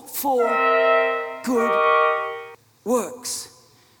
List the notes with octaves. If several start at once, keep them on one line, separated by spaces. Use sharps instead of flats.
C4 A#4 D#5 E5
G4 A#4 D#5 C#6